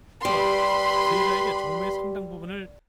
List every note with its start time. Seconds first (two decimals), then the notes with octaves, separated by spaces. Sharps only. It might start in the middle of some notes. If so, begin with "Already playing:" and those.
0.25 G3 G4 B4 B5 C6